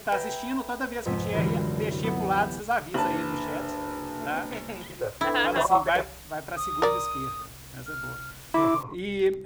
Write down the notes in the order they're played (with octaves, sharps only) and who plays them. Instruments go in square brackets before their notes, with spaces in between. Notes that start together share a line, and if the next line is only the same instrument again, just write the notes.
[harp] B4 E5 G5 G#5 A#5
F2 G#2 C3 G#5 E6 B6
C2 F#2 D3 E3
F#3 B3 E4
G4
[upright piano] F#1 A5 [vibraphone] D4 B4
[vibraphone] D4 A4 B4 [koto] E4
[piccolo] D#6
[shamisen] A#4 D5
[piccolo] F6
[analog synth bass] E4 [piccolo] D6